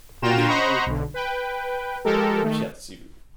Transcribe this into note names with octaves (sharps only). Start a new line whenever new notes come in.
A#2 F4 F#4 G5 A#5 E7
C5 D#5 F#5 A#5 B5 C#6
B1 D3
B4 G5
F3 G#3 G4 A4 A#4
D#3 A3